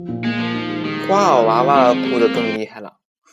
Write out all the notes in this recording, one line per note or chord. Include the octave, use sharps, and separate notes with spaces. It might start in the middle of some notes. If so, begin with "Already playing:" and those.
Already playing: F3
A#2
G#3 A#3
F3 A#4
D#4
G#3
D#3 G#3
A#4
F4
G#3
F4
G#3
F3 C4
D#3
F3 G#4
G#3 A#3
A#3 A#4
F3 C4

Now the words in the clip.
花袄娃娃哭得更厉害了。